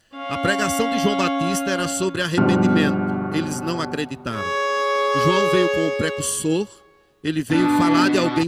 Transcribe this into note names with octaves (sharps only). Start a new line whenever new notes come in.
C#4 F5
G1 B2 F3 G3 F6
G#4 C#5
B2 D4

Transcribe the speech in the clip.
A pregação de João Batista era sobre arrependimento. Eles não acreditaram. João veio com o precursor, ele veio falar de alguém